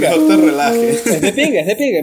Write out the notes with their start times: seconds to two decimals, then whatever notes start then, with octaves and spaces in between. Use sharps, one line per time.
0.14 D#4
0.62 A#3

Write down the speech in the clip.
Que mejor te relaje. Es de pinga, es de pinga.